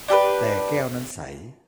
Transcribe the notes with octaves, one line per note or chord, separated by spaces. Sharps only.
D4 G4 A4 B4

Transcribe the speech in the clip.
แต่แก้วนั้นใส